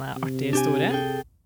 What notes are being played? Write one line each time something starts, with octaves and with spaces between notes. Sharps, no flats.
C3
D4 G4 G#5
G#4 A4 G5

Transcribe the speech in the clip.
eh, artig historie.